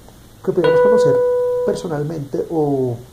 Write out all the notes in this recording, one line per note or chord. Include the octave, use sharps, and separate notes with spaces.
B4